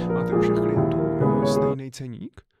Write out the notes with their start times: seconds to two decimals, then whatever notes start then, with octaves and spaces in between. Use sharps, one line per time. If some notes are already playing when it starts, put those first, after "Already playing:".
Already playing: A#1 B4
0.09 A#4
0.32 A#2 G#3 G#4
0.53 E4
0.76 D#2 E4
0.98 A#4
1.20 C#3 G#3 B3 B4
1.42 C#5
1.56 G#4